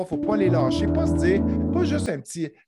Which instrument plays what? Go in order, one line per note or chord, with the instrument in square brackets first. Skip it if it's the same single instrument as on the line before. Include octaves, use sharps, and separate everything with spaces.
[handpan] D4
E4
D4
[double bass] B2 [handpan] E4
[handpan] D4
E4
D4
[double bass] E2 [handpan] E4
[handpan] D4
E4
D4
E4
B3 D4
[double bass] E2 [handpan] A3 C#4
[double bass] F#2